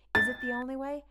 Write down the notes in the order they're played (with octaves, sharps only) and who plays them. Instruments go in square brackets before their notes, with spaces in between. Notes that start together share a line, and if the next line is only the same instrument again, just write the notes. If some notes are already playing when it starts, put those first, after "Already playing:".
[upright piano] A6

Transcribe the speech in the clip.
Is it the only way?